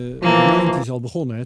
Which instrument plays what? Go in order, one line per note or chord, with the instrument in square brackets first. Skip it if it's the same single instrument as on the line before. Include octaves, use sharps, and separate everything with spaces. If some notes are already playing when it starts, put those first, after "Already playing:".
[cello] E3 [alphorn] F3 [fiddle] A#3